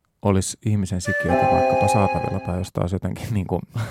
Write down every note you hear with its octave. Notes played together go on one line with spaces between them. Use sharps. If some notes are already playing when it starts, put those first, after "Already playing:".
D5
C4 G4 E5 G#5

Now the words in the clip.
olisi ihmisen sikiöitä vaikkapa saatavilla tai jos taas jotenkin niin kuin,